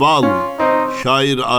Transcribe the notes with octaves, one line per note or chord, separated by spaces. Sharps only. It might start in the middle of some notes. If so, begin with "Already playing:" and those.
C#4 F4
C4 D#4